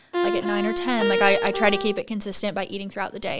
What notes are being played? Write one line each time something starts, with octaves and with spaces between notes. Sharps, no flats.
F4
F4
A#4
G4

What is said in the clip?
like at nine or 10. Like I, I try to keep it consistent by eating throughout the day.